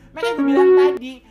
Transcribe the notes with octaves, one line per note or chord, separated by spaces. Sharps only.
A#4
C#4
F#4